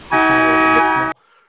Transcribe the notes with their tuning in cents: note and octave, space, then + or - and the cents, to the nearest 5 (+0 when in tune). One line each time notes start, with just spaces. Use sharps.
D#4 +45 F#4 +40 G#5 +0